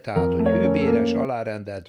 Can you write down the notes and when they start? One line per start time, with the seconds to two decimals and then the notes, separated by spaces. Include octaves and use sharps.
0.16 F2 A#4
0.40 A3
0.46 C#5
0.52 A#4
0.64 C#4
0.81 A4
0.86 A#3 A#4